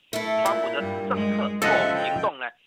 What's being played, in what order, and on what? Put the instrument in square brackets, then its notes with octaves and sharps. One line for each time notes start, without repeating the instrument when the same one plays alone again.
[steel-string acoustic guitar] A3 A4 [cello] E4
[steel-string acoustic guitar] A#2
[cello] G2 G3
G#3
[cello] C#3 E5 [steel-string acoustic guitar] F3 G#3 [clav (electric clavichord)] A4 D#5 F#5
[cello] G5